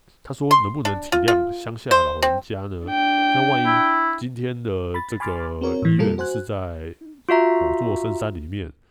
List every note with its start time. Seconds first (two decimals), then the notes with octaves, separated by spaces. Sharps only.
0.51 C6
0.85 D4
1.12 F4
1.28 F4
1.91 C5
2.22 C4
2.87 D4 G5
3.66 E4
4.94 B5 A6
5.20 G#5 B5 C6 D6 F6 A6
5.61 C4 F#4 A#4 C#5
5.82 A2 E3
5.99 B2 G3 A#3 F4 A4 A#4
6.18 F#4 C5 G#5 F#6
7.29 F4 F#4 E5 A#5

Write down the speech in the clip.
他说能不能体谅乡下老人家呢？那万一今天的这个医院是在？某座深山里面，